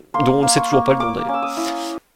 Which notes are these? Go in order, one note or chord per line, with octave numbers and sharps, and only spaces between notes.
A#3 C6
A#3
C#6
A#3
A#3 D6
C#4
E6
D#6
E4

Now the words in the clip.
dont on ne sait toujours pas le nom d'ailleurs.